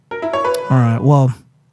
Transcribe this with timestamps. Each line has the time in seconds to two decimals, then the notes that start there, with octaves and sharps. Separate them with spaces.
0.11 A#4
0.22 E4
0.33 C#5
0.45 B4